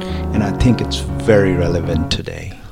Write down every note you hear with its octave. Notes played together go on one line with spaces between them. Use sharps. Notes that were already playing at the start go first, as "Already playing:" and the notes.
Already playing: F#3
D#2
C#3
C#3
C#2
C#3
C#3
F#2
C#3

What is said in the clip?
and I think it's very relevant today.